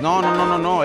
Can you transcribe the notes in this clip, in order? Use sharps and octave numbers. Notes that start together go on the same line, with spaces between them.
D#3 G#3 D#4
F4
D#4